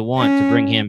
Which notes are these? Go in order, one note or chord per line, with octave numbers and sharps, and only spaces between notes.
C#4